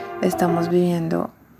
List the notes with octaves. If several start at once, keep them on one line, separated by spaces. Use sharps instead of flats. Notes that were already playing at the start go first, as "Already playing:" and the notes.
Already playing: A#2 F4 G4
E4 F#4
F4 G4